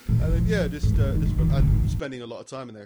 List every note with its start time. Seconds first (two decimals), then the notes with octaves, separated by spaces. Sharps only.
0.09 A#2
0.21 D#3
0.32 F3
0.83 G#2
0.94 A#2
1.04 C#3
1.14 D#3
1.26 F3
1.39 D#3
1.50 C#3
1.59 A#2
1.67 G#2